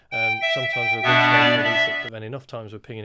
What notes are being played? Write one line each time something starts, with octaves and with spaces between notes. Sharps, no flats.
G5
E5
G5
B2 B3 D4 E5
D5
E5